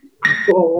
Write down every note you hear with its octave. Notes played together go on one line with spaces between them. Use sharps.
A#6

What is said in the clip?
அப்போ